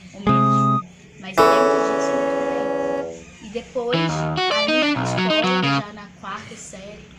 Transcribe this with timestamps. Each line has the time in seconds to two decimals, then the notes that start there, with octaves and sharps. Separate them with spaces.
0.27 C3 G#3 D#6
1.38 E2 E3 C#4 G#4 A4 C#5
3.94 E3
4.09 D#2
4.37 F#4
4.51 D5
4.68 D#4
4.82 D4
4.96 B1
5.17 F#3
5.30 D#4
5.44 F#3
5.64 C#3